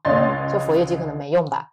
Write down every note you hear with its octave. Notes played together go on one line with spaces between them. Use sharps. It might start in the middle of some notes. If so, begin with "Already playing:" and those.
C#2 C#5 D#5 C6 A6